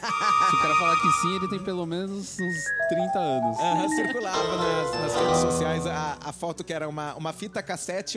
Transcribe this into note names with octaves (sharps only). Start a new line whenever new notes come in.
A#4 D6 D#6
A#6
G#6
E5
G5
E5
G#5
A5
D#4
A#6
D#4 E4 A4 A#4 C5
F4 A4 B4
A#2 A5
B3 D#4 F4 G4 B4
E2 B3 D#5 D6